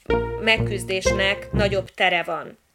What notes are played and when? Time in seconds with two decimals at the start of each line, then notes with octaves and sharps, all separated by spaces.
0.09 A#1 A#2 A#4
0.57 A#1 A#2
1.05 C2 A#2 C5
1.53 C2 A#2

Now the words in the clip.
megküzdésnek nagyobb tere van